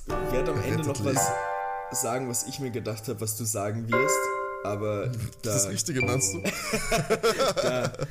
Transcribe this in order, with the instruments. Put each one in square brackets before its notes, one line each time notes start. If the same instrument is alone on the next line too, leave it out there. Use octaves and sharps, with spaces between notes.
[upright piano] D#2 F#4 D5
[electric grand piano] B4 D5 F5 G5 A5 C6
[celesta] G4 C5 D5 C6 F6 C7
[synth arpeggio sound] G2 D7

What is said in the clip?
werde am Er Ende noch was sagen, was ich mir gedacht habe, was du sagen wirst. Aber da, das Richtige, meinst du? da,